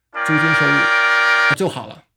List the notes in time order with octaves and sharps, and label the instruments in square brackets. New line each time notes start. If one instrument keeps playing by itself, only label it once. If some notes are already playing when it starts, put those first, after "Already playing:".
[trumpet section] C#4 F4 A#4 D5 G5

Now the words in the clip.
租金收入，呃就好了。